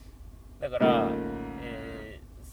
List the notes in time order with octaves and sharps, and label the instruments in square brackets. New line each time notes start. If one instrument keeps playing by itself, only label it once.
[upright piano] G#2 C#3 F3 A3 A#3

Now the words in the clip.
だから、えー